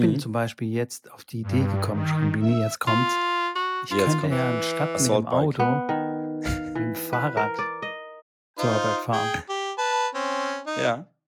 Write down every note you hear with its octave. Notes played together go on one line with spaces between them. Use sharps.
G2
D#3
E5
F4
F#4
F4
E3
B3
D#3
F5
E3
B4
A#4
D5
D#5
D#4 F4 C5
G#4 G5
G4
B4 A5
C4 C#4
D#4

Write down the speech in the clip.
bin zum Beispiel jetzt auf die Idee gekommen, Schrambini, jetzt kommt's. Ich jetzt könnte ja anstatt mit dem Auto mit dem Fahrrad zur Arbeit fahren. Ja.